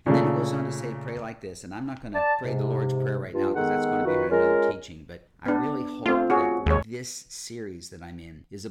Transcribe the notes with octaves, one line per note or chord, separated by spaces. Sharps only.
A#2 C#3 A3
D5 A5
G#2 C3
G2 F4
D#3 G#3 B3 A4 F#5
D#3 F4 F#4 B4
G#3 C#4 F4 A#4
B3 D4
A3 C4 F4
F#4 G#4 C#5
D#2 G#3 C#5